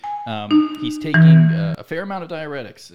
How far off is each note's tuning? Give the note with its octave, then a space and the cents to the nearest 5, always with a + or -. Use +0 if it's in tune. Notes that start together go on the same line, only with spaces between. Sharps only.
G#5 -5
D#4 -40
E3 -25